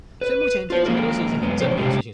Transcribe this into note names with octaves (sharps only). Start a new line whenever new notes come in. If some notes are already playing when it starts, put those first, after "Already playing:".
B4
F4 C5
F3 G#3 A#3 F4 F#4 A#4
F#2 G#3 B3
E2 G#2 B2 F3 C5
C3 G3 G#3 G4